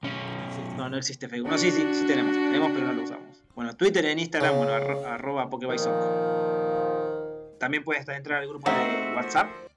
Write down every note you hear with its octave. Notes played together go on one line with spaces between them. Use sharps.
B1 C#4
D4 F#4
C#3
A#2 D#3 F3
A3 C4 D#4 F#4 E5 F#5
F3 A#4 C5